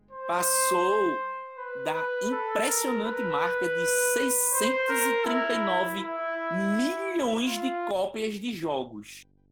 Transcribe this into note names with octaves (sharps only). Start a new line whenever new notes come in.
C5
B4
B4
A4
A#4
B4
C5
A#4
E4
E4
F4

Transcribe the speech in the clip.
passou da impressionante marca de 639 milhões de cópias de jogos.